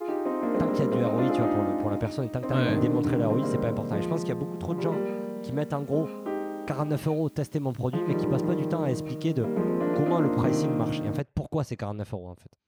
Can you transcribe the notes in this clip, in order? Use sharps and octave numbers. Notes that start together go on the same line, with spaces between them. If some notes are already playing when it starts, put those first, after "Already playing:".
Already playing: F4 G#4
D#4 G4
C4 D#4
A#3 D4
G#3 C4
G3 A#3
G3 A#3
G#3 C4
C4 D#4
D4 F4
F4 G#4
D#4 G4
C4 D#4
A#3 D4
C3 D#3
D3
D3
C3 D#3
D#3 G3
G#3 C4
G3 A#3
F3 G#3
F3
G3
G#3
G3 A#3
G#3 C4
D#4 G4
F3 G#3
D#3 G3
D#3 G3
D#3 G3
G3 A#3
F3 G#3
G#3 C4
A#3 D4
D4 F4
C4 D#4
A#3 D4
C3 D#3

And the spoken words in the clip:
tant qu'il y a du ROI, tu vois, pour, le, pour la personne, et tant que tu as démontré le ROI, c'est pas important. Et je pense qu'il y a beaucoup trop de gens qui mettent en gros 49 euros tester mon produit, mais qui passent pas du temps à expliquer de comment le pricing marche. Et en fait, pourquoi c'est 49 euros en fait?